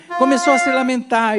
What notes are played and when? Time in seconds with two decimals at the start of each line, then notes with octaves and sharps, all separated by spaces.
0.10 F4
0.43 F5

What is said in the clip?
Começou a se lamentar,